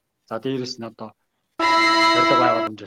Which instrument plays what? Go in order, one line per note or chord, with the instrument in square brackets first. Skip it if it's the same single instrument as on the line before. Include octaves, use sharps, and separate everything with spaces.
[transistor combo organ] E4 [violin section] B5 A#6 C7